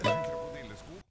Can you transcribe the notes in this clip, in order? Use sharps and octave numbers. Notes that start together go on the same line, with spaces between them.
B4 D#5 E5